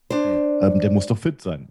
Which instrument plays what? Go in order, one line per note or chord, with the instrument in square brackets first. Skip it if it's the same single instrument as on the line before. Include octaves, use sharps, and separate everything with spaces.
[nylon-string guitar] D4 C5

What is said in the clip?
Hm. Ähm, der muss doch fit sein.